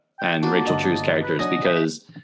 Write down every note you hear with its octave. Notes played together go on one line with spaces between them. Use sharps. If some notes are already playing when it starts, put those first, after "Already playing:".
G5
A#3 D4 F#4 A5
G1 D#5 F#7
B4
F#3 D4 D#5 F#5 G#5 A#6
E5 B6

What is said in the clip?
and Rachel True's characters because